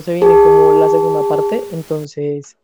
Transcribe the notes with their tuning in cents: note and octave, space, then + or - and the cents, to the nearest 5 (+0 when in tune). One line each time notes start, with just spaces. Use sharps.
G#4 -40 A5 +0